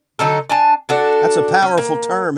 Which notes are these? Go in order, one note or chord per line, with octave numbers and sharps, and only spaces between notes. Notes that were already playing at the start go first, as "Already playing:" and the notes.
D3 F#3 D#4 A4
D4 G#5 A5
D4 F#4 A4
C#4
A#3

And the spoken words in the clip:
That's a powerful term.